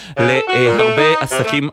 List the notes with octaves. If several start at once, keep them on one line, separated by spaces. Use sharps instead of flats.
C#3
A4
F#4
A#2
A3
D#4
C3
A3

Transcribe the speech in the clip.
להרבה עסקים